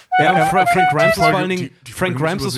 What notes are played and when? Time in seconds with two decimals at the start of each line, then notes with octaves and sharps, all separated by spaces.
0.12 F#5
0.25 F#5
0.33 G5
0.40 F#5
0.44 G5
0.54 F#5
0.65 F5
0.77 F#5
0.98 E5
1.19 F5